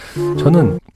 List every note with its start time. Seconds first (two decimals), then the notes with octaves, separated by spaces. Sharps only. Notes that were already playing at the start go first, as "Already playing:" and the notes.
0.16 D3 F4
0.35 D3 F#4
0.53 F3 A#4